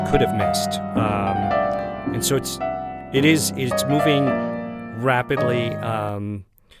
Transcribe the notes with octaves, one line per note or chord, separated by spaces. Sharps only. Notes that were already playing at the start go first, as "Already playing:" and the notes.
Already playing: G2 D#3 F#3 E5 F#5
E5 F#5
D#5 F5
C2 A#2 F3 A3 C4
G5
F#5
F5
D5 E5
C2 C3 F3
E5 F#5
G2 E3 G#3 C4
C#5 D#5
F5
D5 E5
A#2 F3 A#3 D5 E5
G#2 D#3 G#3 C#5 D#5